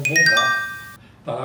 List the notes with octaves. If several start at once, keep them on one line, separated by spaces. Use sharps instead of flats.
D#7
A#6
G6
D6